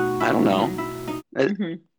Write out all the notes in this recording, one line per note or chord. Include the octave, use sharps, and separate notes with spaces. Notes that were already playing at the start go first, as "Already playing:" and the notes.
Already playing: B2 A3 D#4 F#4
E4
D#4
E4
D#4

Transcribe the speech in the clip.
I don't know. Mhm. It- Mhm.